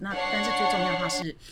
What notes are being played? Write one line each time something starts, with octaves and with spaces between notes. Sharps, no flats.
D4 C#5 F#5 C#6 C7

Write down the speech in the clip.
那但是最重要的话是